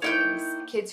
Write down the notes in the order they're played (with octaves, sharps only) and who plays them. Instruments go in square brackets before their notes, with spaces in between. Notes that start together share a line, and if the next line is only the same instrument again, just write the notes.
[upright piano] A#3 D#4 E4 [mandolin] C#5 G5 G6